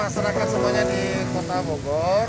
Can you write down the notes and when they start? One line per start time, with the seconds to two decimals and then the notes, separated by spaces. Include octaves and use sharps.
0.16 F#3 B4 E5
0.36 B2 A4 C#5
0.55 B2 F#4 B4
0.75 B2 B4 E5
0.95 F#3
1.14 B2
1.34 E3
1.54 C#3